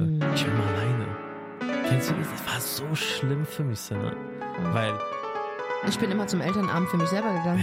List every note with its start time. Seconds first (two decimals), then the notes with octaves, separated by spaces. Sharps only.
0.21 A1 A2 F#3 C#4 C#5
0.32 D4 D5
0.45 A4
0.56 G#4
0.68 A4
1.61 B3 B4
1.69 D5
1.72 C#4 C#5
1.84 E4 E5
2.08 G#1 G#2 F#3
3.02 A4
3.11 B4
3.19 A4
3.95 D2 C#3 G#3 B3 B4
4.07 A4
4.41 G#4 G#5
4.54 B4 B5
4.65 D5 D6
4.77 D5 D6
4.88 D5 D6
5.00 D5 D6
5.12 C#5 C#6
5.23 A4 A5
5.35 G#4 G#5
5.59 B4 B5
5.70 B4 B5
5.83 C#2 B2 G#3
6.49 D6
6.63 C#6
6.76 B4 B5
7.00 C#5 C#6
7.22 A5
7.36 G#5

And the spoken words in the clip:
Mm. Ich war immer alleine. Kennst du das? Das war so schlimm für mich. Weiß. Weil Ich bin immer zum Elternabend für mich selber gegangen.